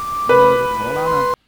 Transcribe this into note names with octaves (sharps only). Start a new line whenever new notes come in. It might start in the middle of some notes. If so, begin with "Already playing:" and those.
Already playing: D6
B4
C6